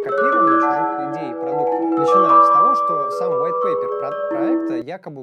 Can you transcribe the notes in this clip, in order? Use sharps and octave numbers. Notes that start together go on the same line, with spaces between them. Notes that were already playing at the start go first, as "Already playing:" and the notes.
Already playing: G#4
C#5 E6
D6 F#6
E4 D6 F#6
D5 E6 G#6
F#5 A5
E4
E4 F#5
D5
G#5
B4
B4 F#5 A5
G#5
E4
G#5
B4 E6
D5 D6
C#6
D5 B5 D6
D5
D5
G#4
B4
B4 B5 D6
B4
C#6 E6
G#4
D5
D5
E4
E4